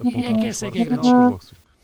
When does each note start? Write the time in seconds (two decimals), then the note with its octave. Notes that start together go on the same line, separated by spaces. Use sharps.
0.03 B3
0.16 B3
0.28 A3
0.77 A#3
0.89 B3
1.01 B3